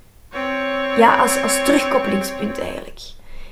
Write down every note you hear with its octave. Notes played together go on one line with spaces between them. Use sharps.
C4 C#5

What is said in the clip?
ja, als, als terugkoppelingspunt eigenlijk.